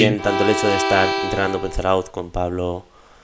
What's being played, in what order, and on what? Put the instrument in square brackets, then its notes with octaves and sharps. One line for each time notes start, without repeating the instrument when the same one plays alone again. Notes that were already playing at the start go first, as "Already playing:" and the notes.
[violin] E4 G4